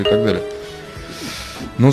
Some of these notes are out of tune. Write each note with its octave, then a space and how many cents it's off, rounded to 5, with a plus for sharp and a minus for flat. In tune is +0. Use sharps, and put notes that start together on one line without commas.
G#4 +0 D#5 +0